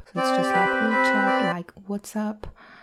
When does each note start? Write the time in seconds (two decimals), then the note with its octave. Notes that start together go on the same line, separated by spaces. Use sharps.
0.17 C4 D5
0.41 G4
0.54 B4
0.65 C4
0.89 C4 B4
1.14 C4
1.27 D5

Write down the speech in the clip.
So it's just like WeChat, like WhatsApp.